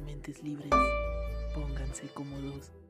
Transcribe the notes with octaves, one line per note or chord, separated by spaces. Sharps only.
A1 D5 D6